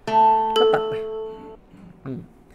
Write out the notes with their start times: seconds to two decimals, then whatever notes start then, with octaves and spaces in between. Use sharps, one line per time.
0.07 A3
0.56 A4